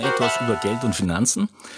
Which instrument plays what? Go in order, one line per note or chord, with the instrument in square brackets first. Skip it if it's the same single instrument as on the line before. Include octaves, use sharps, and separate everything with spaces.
[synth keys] F#4 G4 A#4 C5 F#5
E5 F#5 A5 B5 F6